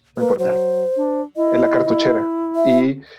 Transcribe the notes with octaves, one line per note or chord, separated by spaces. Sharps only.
A#3 B4
F#3 C5
D4
E4 D#5
E4
E5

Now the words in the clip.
no importa. En la cartuchera. Y